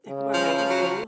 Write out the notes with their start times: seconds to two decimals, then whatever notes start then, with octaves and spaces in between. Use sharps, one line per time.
0.09 C#3
0.34 F3
0.46 E3
0.58 F3
0.70 F#3
0.82 F3